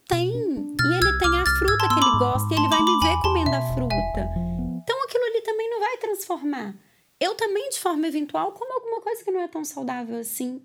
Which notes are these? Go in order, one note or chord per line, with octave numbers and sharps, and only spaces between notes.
B2
D4
D4
B2 F6 A6
C2 E6 G#6
C2 D6 F6
C2 F6 A6
G#2 E6 G#6
A5 C6
B3 C6 E6
B5 D6
G#2
G#2
A3 A5 C6
B5 D6
A3
B5 D6
E2 G#5 B5
E2 A5 C6
B2 E5
E1
E1 E5 G#5
E1
F3
B3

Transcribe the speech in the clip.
tem. E ele tem a fruta que ele gosta e ele vai me ver comendo a fruta. Então aquilo ali também não vai transformar. Eu também, de forma eventual, como alguma coisa que não é tão saudável assim.